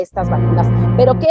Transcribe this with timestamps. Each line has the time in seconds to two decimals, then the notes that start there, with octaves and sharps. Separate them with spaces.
0.16 A#1 G2 F3 F#3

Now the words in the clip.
estas vacunas. Pero ¿qué